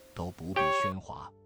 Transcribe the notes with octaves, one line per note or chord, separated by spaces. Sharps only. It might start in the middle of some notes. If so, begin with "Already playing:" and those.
G4 C#5 G5